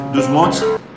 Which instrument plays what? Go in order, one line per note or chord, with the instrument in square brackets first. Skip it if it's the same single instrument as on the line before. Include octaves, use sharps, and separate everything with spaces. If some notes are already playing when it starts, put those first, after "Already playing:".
Already playing: [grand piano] C#3
C4
C#2
[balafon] A4